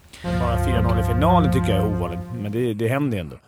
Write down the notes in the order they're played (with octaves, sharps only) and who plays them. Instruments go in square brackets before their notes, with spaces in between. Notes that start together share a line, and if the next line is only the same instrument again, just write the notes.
[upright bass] C#2 G2 [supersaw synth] F3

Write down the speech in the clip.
Men bara 4-0 i finalen tycker jag är ovanligt, men det, det händer ju ändå.